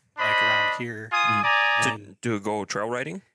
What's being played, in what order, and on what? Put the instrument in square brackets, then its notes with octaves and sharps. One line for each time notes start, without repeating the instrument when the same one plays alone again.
[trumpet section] D4 C5 D#5 B5
F4 G#5 D#6
D5 G#5 A#5 D6 D#6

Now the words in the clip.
like around here and To, to go trail riding?